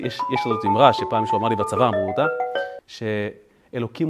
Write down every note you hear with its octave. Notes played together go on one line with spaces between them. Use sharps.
C#5
B5
G#5
A4
A5
A5
F#4
A5
A5
A5
A4
A4
D#5
F#5
B4
F#5
C#5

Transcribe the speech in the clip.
יש, יש כזאת אמרה שפעם מישהו אמר לי בצבא, אמרו אותה, שאלוקים